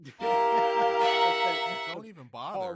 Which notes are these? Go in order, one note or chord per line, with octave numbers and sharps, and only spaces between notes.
E4 G4 A#4 F5 A#5
E5 F#5